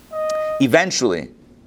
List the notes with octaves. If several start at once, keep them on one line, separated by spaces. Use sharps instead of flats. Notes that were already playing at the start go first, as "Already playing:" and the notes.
D#5